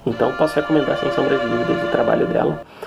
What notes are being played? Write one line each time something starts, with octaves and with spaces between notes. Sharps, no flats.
F4 D5